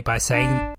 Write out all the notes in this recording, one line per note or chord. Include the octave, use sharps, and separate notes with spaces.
D4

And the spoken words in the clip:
by saying